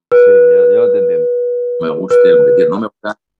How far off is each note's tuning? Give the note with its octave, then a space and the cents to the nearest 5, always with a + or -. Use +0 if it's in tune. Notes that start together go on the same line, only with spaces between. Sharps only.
B4 -25
B4 -25